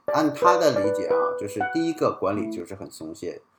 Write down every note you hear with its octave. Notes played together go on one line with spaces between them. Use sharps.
D5
B4
D5
D5
B4
B4
F#5
A3 E4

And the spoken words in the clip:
按他的理解啊，就是第一个管理就是很松懈，